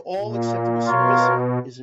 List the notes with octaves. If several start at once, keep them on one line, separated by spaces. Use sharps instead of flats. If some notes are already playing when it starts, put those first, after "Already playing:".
A#2
B2 F4 A#4 C#5 F5